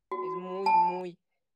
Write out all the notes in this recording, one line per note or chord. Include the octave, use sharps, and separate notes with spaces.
F#4
A5